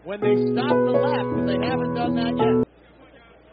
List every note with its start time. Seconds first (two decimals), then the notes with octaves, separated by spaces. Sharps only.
0.22 B2 G#4
0.58 B2
0.70 B4
0.94 B2 C#5
1.32 E2
1.67 E2
2.04 E2
2.39 B2 A4